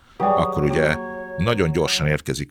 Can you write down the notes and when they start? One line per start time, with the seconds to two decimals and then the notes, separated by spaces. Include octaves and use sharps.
0.20 D#3 F#3 G3 G4 G#4 D5 D#6
0.67 A#3 F#4 C#5